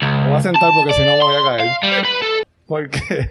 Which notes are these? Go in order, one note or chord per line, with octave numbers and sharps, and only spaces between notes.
C#2
A5
D5
C6
F5
G3
B4
A4